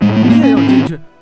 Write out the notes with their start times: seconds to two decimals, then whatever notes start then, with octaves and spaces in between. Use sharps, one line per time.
0.02 A2 G#3
0.16 A3
0.24 B3
0.30 A#3
0.43 C#4
0.56 A2 C#4
0.69 C4